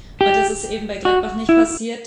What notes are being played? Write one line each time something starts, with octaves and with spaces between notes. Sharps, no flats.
G4
F#4
E4